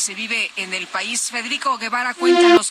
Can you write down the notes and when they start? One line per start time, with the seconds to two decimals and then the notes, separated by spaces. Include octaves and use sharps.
2.16 F4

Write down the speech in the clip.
se vive en el país. Federico Guevara, cuéntanos,